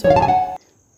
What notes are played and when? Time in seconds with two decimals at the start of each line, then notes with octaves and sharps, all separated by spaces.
0.04 C#5
0.10 F5
0.16 A5
0.22 G#5
0.28 F#5